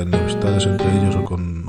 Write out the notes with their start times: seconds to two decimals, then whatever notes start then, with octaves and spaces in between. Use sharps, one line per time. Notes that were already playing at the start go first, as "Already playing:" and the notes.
0.13 A#2 F#3 G#3 A#3 G#4
0.47 G3 G4
0.80 E2 C3 F3 G3 G#3 G4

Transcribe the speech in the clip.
enemistades entre ellos o con